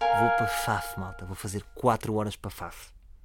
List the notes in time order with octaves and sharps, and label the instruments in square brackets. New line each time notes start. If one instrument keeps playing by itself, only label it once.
[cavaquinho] A#4 F5 G#5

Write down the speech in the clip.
Vou para FAF, malta. Vou fazer 4 horas para FAF.